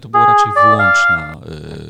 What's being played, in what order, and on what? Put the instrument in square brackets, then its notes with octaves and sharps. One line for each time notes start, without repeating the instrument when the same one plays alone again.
[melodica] G#4
D5
F5